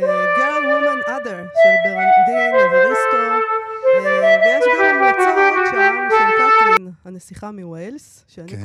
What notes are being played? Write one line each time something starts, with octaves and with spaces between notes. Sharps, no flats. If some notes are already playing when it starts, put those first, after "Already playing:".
C5
D5
E5
F#5
E5
C5
C5
A4
C5
D5
E5
E5
B4
G4
G4
F#4
G4
F#4
G4
A4